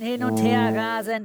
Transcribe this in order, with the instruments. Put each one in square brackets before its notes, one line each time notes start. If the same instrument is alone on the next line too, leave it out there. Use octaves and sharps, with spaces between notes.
[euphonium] A2